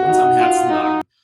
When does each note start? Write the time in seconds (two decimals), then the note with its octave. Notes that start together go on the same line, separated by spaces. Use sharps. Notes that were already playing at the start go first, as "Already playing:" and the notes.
Already playing: F#4
0.08 D#4
0.39 F4
0.69 D#4